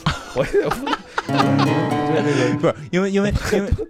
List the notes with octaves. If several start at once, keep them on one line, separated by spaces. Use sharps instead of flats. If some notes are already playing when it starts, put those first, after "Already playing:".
C#3 D4
G#2 C#3
B2 D3 D#3 A#4 G#5
B2 D3 F#5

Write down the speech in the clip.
我也不不太懂你对这个。不是因为因为因为